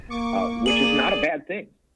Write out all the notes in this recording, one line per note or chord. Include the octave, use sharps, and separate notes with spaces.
A#3 C#6 D6
G#4 D5 D#7 F#7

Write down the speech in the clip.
uh, which is not a bad thing.